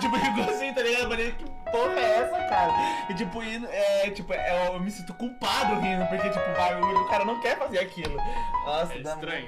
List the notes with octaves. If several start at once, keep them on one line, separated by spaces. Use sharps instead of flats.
A#5
G#5
F#5
E5
F#4
D#5
E5
F#5
G#5
A#5
A#5
G#5
F#5
A#5
F#5
G#5
F#5
E5
D#5
C#5
D#5
B5
B5
A#5
G#5
A#5
B5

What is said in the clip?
Tipo, ficou assim, tá ligado? Eu falei, que porra é essa, cara? E tipo, é, tipo é, eu me sinto culpado rindo, porque, tipo, o bagulho, o cara não quer fazer aquilo. Nossa, É dá estranho.